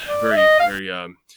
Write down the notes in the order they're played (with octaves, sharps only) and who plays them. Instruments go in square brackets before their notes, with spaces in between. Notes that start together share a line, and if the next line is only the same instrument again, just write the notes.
[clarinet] D5
E5
D#5
F5